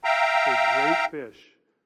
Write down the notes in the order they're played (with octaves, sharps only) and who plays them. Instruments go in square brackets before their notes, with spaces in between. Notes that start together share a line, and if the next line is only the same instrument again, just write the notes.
[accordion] E5 F5 G5 A#5